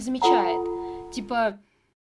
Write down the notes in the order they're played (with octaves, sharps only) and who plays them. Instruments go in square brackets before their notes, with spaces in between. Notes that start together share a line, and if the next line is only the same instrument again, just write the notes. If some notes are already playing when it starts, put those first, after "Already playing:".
[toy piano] F4 A4 F#5 A#5